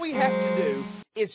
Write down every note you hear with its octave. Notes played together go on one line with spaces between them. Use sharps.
F#3 G#3 C5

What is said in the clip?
we have to do is